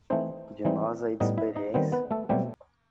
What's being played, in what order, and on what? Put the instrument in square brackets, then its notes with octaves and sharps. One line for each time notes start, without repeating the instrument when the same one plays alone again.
[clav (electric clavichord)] E3 A3 C4 D#4 C5
E3 G3 C4 D#4
A2 G3 B3 D#4 D#5
E4 E5
D#4 D#5
D#3 G3 B3 C4 C5
B3 B4
A3 A4
B2 F#3 G3 A3 C4 G4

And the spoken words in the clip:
de nós aí de experiência,